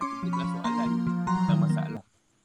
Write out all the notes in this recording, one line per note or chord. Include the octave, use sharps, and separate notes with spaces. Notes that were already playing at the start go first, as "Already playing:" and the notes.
C#4 C6 D6
F3
B5 C#6
F3
A#3 A#5 C6
F3
F3
F#3 A#5 C6
D#3
A#3